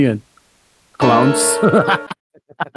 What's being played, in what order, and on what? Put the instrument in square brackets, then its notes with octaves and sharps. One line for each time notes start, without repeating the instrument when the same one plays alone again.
[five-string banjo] A3 A5 [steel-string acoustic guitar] D4 C#5 [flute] A#4